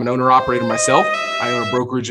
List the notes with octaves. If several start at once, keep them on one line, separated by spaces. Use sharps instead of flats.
C5
D#5
E5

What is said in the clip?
an owner operator myself. I own a brokerage